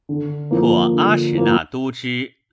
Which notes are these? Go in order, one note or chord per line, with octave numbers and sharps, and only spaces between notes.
D3
F3 A#3
D3
F3 A#3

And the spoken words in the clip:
破阿史那都之，